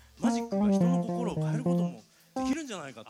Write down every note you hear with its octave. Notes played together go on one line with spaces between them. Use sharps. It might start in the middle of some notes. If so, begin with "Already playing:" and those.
A#3
G3
G#3
G3
F3
F3
D#3
F3
C4